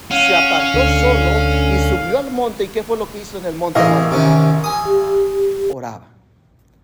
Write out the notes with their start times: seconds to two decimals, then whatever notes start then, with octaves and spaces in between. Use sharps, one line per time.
0.11 C#4 F5 F#5
0.74 D2 D3
3.75 A1 E4 G#4 A#4 D#5 F5
4.11 C3 D#3 C#4
4.64 G#5 D#6
4.85 G4